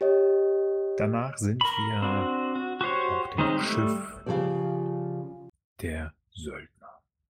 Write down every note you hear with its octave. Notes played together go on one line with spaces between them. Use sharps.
G4 C#5 D#5
A#4 B5
C4 D4 F#4
F#4
F#4 G4 C5 C#5
D#3 G#3 C4 C#4 D#4
G3 A3
C#3 E3 F3 G4 D5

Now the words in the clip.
Danach sind wir auf dem Schiff der Söldner.